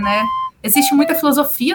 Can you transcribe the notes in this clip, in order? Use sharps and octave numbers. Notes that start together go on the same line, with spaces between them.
C6
G5
E5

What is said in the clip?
né? Existe muita filosofia